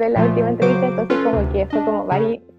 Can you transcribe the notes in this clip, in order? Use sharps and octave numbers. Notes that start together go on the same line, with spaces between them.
A#2 F3 A3 F4
C#3 F#3 F#4 C5 D6 D7
C#4 F4 A4 B4 C#5
D2 C3
D4 D#5
C#3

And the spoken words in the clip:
en la última entrevista, entonces como que fue como, Bari,